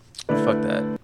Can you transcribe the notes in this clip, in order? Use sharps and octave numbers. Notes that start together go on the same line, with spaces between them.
D3 A3 E4 B4 D5